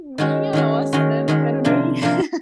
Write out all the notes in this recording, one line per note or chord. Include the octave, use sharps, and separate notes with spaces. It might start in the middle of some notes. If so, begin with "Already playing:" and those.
D#3 G#3 C#4 F#4
D#3 G#3 C#4 F#4
D#3 G#3 C#4 F#4
D#3 G#3 C#4 F#4
C3 F3 A#3 D4
C3 F3 A#3 D4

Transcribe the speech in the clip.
minha nossa, né? Não quero nem,